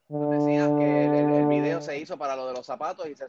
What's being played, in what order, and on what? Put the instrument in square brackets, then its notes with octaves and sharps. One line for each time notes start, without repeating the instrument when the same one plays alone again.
[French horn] D3